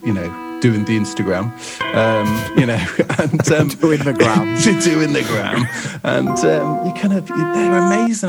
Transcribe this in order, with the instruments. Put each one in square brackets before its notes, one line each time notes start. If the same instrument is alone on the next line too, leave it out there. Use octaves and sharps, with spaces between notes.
[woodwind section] B3 E4
[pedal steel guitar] E4 B4 C5
[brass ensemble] E4
[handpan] E4 F4 G4
[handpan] B3 F#4 [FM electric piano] F5 C6
[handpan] A#4
[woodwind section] F4